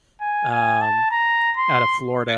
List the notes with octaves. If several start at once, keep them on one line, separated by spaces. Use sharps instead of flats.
G#5
G#5
A5
A#5
C6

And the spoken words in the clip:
Um, out of Florida.